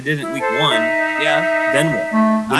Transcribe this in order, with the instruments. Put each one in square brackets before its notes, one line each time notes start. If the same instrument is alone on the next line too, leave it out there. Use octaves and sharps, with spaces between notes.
[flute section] E4
A4 C5
D#4 E5
[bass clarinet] A3